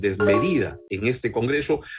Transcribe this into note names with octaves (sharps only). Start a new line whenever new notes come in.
G#4
D5
F4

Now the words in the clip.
desmedida en este Congreso,